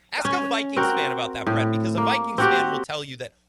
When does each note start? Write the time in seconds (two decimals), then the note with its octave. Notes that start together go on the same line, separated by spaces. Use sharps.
0.25 C#4
0.76 C4 F#4 A#4
1.47 A2
1.98 A#3
2.38 C4 F#4 G4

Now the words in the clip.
Ask a it. Vikings fan about that, Brett, because a Vikings fan will tell you that